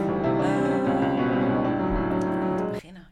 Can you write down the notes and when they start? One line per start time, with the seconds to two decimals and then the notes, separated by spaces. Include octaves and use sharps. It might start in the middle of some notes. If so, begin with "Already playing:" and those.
Already playing: C#2 E3 G3 D#4
0.08 D2
0.24 C3 E4
0.39 E3 D4
0.55 G3 C4
0.65 C#4
0.71 G3 C4
0.84 C#2 C#4
0.95 C4
1.02 C#2
1.17 B2 B3
1.29 G3 C4
1.41 C#4
1.49 C#2 D#4
1.64 A2 D4
1.79 F#3
1.95 A2
2.11 F#3 D4
2.27 A2
2.42 F#3
2.57 G#3